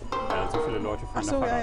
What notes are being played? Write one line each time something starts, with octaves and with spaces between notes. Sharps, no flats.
G4 C5
A3 G4
D#3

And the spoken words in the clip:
Äh, so viele Leute fahren Ach so, da ja, Fahrrad.